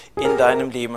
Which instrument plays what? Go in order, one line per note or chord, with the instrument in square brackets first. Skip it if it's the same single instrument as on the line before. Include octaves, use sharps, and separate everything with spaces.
[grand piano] G#4
[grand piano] G4 [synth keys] A#4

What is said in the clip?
in deinem Leben?